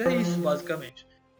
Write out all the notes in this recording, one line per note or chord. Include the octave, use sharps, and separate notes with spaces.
F3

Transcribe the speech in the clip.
É isso, basicamente.